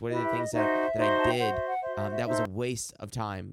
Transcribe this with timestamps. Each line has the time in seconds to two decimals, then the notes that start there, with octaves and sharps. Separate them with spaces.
0.08 E4 G4 B4 D#5
0.23 E5
0.36 D#5
0.51 D#4 F#4 C5 E5
0.95 D#4 F#4 C5
1.18 A5
1.28 G5
1.38 F#4 C5 F#5
1.53 E5
1.67 F#5
1.82 F#4 C5 E5
1.96 E5
2.10 E5
2.25 D#4 A4 C5 E5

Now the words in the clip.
What are the things that that I did um, that was a waste of time?